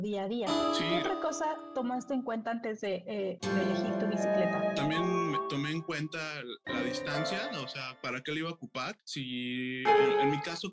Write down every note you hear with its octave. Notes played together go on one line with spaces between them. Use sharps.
D4 E4 G#4
A2 F3 G3 F4 F#4 D5
D#5 G#5
G4 C#6
D2 C4 B4 C#5 A#6
A3 C5 D5 E5 F5 A6
G#4 A4 G#5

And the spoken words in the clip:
día a día. Sí. ¿Qué otra cosa tomaste en cuenta antes de, eh, de, elegir tu bicicleta? También tomé en cuenta la distancia, o sea, para qué lo iba a ocupar. Si en, en mi caso